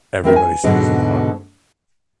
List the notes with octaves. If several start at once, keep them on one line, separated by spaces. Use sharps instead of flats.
E3 C4 A#4 E5
G#5
G#2 B2 D3 F#3 G#3